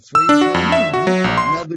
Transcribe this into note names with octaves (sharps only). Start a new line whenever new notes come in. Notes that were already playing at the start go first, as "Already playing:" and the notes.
E6
D4
F#4
F2
E5
F#4
F#3
A#1
C6